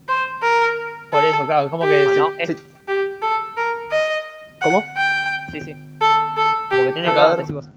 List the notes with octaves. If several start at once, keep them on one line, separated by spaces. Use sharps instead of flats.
C5
A#4
A4
G4
G4
A4
A#4
D#5
F#5
G5
A4
A4
G4
A4